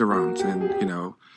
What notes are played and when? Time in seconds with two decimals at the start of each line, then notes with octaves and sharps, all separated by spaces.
0.10 A#3 F#4
0.39 G4
0.54 B2
0.61 G#4
0.70 G4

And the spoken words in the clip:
around, and you know.